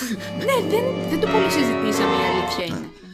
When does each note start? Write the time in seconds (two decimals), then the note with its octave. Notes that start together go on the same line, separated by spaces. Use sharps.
0.13 G#2 F3 D5
0.55 G1
1.25 F#2 C#3 A#4 E5
1.93 E2 A#2 F#4 A4 C5